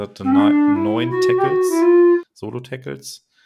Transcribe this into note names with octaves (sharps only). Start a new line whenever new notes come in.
C4
C#4
D4
E4
F#4
G4
F#4
E4
F4